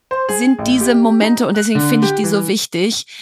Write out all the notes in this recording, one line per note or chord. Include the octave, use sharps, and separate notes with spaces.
C5
G#4
A1
G4
D#4
F#6
D3
G4
E3